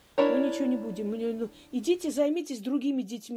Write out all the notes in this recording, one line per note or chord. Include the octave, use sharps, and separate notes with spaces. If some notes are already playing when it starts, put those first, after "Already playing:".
D4 E4 A#4 C#5